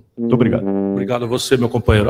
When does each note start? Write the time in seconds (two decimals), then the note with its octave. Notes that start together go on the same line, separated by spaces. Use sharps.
0.18 A#2
0.61 G2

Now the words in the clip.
Muito obrigado. Obrigado a você, meu companheiro.